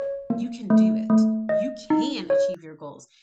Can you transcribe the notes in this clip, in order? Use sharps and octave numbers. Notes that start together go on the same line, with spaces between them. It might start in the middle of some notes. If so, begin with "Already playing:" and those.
Already playing: C#5
A#3
A3
A3
D#5
D#4
C#5